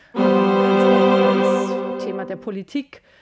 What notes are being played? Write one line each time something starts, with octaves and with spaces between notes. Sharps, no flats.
G3 B3 C5